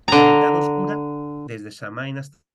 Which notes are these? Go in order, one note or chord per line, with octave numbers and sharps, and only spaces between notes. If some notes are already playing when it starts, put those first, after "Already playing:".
D3 A#5